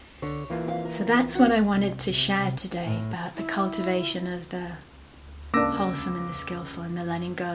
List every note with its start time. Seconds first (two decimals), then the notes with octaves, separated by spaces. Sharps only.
0.22 D3 C#5
0.50 E3 A#3 F4
0.66 F2 G4 F5
0.85 A#4
1.35 F#4
1.72 C3
2.09 C3
2.85 A2
3.36 E4
5.54 C#2 A#3 D4 D6 E6 A#6